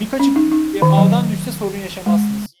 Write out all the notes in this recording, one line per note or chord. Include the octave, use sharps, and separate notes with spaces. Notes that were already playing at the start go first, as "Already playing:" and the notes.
C#4
D#4
D#4
D#3
F#3
G#3